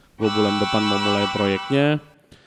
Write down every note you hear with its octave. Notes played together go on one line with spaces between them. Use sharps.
G5 B5 C#6 D6 E6 F#6